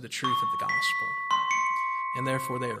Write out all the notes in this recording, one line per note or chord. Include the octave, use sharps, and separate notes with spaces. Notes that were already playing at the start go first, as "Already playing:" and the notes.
C#6
B6
C6
C#7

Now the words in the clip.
the truth of the gospel. And therefore, they are